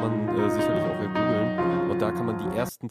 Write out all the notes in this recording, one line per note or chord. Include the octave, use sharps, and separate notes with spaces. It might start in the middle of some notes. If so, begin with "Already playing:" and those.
Already playing: A#2 G#3 D#4
F4
D#4
D#4
F#2 D#3 F#3
D#4
F2 C#3 F#3 F4
F#3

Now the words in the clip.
man äh, sicherlich auch ergoogeln. Und da kann man die ersten